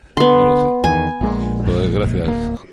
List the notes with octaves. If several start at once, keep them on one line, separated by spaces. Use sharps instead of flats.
D3 B3 C6
E2 D#3 G#5
A#1 A#2 G#3
D1 A#3